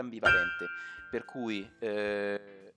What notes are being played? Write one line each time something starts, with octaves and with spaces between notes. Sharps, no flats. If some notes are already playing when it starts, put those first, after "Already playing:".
F6 G6 D7 E7